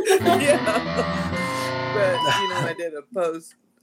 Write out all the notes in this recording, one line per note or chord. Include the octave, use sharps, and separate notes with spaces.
A2 C4
C3 B3
B3 E4
E2 D5
B2 C5
B5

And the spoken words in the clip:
yeah. But you know, I did a post